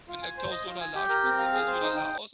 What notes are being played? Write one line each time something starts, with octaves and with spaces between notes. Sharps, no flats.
F4
G#5
C5
D#5
F4
G#5
G4
A#4
C4
F5
G#4
C5
D#4
G5